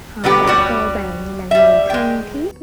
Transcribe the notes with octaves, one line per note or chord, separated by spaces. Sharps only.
A#2 D3 B3 G4
G3 F#4 G4 C#5
G3 E5
G#3 G5